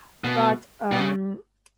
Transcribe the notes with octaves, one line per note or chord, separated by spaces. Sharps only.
B2
B2
C#3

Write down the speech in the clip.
But um,